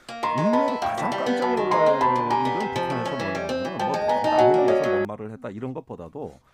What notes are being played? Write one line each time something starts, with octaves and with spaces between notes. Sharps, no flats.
A#3
D#3 A#5 C6
G#3
B3 A5 B5
E4
A2 F5 G5
E3 A5 B5
G3
B3
F#2 A5 B5
D#3
G#3 A#5 C6
C4
D#2 A5 B5
D3
G3 G#5 A#5
B3
C3
F3
A3
C#4
E3
G3
C4
E3
F3 G5 A5
G#3
B3 G#5 A#5
D#4 A5
F#3 F#5 G#5
A#3 D5
C#4 C#5 D#5
F#3